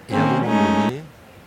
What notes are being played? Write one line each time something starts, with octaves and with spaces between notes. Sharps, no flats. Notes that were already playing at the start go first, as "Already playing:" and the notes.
D#3 A#3 C4 C#4
G#3 A3 C#4 D#4